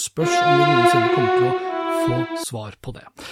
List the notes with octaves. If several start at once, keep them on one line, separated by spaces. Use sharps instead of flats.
F4
F#4
E4